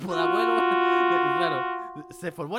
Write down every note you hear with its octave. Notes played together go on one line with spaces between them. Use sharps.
F4 F#4